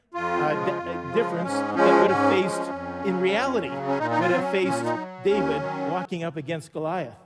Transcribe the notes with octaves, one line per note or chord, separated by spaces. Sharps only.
F2 F4
C#3 F3 G#3
F2
C#3 F3 G#3
G#2 C#4
F3 G#3 C#4
G#2 C#4
F3 G#3
F2
C#3 F#3
F2
C#3 F#3
C#4
A#2 D#4
D#4
F4
F#3 C4
C#4
A#2 C#4
D#4
F#3
D#2 C#4
D#3 F#3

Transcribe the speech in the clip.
uh, uh difference that would have faced in reality would have faced David walking up against Goliath.